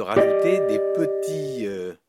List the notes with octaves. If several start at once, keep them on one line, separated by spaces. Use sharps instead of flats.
G4 D5 D#5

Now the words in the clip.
rajouter des petits euh,